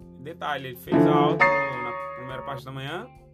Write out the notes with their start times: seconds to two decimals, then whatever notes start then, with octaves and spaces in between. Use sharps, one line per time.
0.92 D3 E3 F3
1.39 C#5 A#5 C#6 D#6 A6 C7